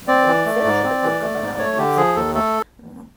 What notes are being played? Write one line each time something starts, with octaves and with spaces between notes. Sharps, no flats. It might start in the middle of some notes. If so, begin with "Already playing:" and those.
C4 D5
E3
A3
G#2
C4
E3
A3
G#2
A3 C#5
D3 G4
F3 G#4
D#2 A4
A3 A4